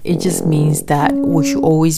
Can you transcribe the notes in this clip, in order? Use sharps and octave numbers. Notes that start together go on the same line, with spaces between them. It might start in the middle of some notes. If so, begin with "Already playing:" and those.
F1
C#4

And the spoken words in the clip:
it just means that we should always